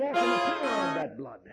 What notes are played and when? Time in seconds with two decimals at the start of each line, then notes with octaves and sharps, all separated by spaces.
0.14 A2 F4 G#4
0.63 A3 C#4 D#5